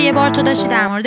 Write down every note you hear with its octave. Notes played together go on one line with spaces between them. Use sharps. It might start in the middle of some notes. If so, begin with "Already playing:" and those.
Already playing: E3
A2
E3
G3